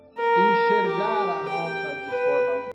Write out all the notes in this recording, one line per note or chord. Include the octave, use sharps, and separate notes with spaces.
A#4
G4
G5
B4